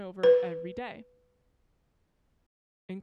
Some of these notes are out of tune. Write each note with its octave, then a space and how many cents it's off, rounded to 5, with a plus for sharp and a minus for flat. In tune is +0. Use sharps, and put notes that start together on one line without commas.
B4 +5